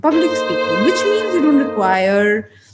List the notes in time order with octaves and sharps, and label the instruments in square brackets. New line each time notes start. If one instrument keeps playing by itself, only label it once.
[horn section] A#3 D#4 A4 D#5 [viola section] C5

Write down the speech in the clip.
public speaking which means you don't require